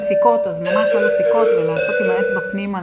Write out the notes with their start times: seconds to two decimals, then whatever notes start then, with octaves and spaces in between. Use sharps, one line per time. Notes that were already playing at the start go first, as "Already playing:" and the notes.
Already playing: D5
0.65 C#5
0.71 C5 D5
0.90 A#4
0.98 B4
1.23 A#4
1.34 A4
1.43 A#4
1.76 C5 C#5
1.90 B4
2.03 A#4
2.15 B4